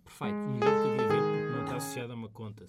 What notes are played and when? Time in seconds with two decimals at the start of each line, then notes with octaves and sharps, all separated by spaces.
0.24 G#3
0.62 G#4
0.66 G#3 A4
0.99 A4
1.09 D#3 G#4
1.53 C#4